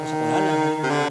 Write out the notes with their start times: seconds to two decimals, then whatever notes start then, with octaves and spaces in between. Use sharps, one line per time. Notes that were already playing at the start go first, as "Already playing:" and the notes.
Already playing: D#3
0.83 C3
0.90 D3